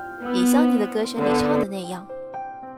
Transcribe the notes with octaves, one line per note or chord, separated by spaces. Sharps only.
B3
D3 B3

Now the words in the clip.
也像你的歌声里唱的那样，